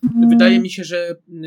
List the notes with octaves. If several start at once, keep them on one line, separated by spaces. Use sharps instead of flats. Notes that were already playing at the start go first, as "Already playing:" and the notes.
B3
D3
A#3